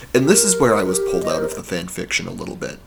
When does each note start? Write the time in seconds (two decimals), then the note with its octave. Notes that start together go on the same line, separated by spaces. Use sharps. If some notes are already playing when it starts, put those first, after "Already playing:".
0.21 G4
0.33 A#4
0.85 A#4
0.93 G4
1.23 D#5
1.30 C5
1.38 A#4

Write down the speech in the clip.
And this is where I was pulled out of the fan fiction a little bit,